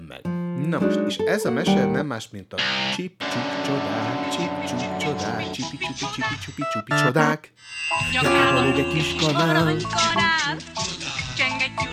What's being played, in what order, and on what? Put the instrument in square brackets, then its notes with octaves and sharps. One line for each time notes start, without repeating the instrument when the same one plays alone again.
[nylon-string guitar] F3
F#3 G#3 D4 D#4 F4 F#4
A4
A#3 F#4 F#5
D#2 D#3 G3 F#5 G5
[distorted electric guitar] C2
[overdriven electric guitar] F#2 D3
[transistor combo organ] E5
D3 E5 A5 F6
A#3 C#4
[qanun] C#4 F4 G4 B4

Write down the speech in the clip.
meg. Na most, és ez a mese nem más, mint a csip csup csodák, csip csup csodák, csipi csupi csipi csupi csupi csodák. Nyakába lóg egy kis kanál. Csengetjű